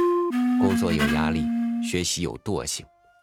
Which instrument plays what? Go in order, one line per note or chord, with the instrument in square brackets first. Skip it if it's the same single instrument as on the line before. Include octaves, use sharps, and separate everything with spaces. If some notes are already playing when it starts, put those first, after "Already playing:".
Already playing: [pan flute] F4
B3
A#3
A3
A3
A#3